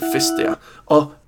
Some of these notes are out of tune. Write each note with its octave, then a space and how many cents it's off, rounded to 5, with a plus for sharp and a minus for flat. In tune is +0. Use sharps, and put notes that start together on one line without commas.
E4 +0 F#5 +0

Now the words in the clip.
fest der. Og